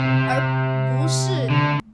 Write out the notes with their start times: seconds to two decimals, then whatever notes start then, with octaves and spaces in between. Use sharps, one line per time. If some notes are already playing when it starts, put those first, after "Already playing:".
Already playing: C3
1.50 D3